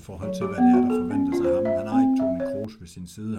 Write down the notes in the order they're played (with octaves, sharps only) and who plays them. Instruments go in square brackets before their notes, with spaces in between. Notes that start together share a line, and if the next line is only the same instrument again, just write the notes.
[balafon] F#3
G4
B3
F#4
A4
C#4
F4
C5
E5
C4
E5
C#5